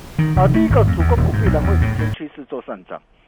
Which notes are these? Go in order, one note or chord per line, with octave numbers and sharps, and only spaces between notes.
D#3
F1
A3
G#1
F2
E2
D#1
G#2
B1
E2
A2
A2